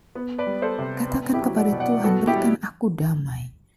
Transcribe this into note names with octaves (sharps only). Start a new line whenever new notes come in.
B3
B4 D5
G3
A4 C5
C3
B3
E4 G4
F#3
D5 F#5
B2
D5 F#5
B3 F#4 A4
E4 G4
G3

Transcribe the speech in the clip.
Katakan kepada Tuhan, berikan aku damai